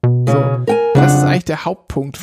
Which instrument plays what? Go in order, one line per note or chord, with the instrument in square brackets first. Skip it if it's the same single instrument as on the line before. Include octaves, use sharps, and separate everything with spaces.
[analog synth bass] B2
[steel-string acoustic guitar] C#3 C#4
A#4 G5 G#5
[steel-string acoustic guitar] F2 D4 F#5 [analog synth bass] C#3